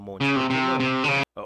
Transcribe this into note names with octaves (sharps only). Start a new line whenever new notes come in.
C#3
C3
C3
C3
D3
C#3